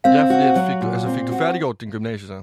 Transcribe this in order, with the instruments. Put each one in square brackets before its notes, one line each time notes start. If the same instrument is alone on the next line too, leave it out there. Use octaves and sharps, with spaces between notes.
[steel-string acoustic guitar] C4 [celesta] F5
[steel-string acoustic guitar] F#4
F#3
A#2
C4
F#4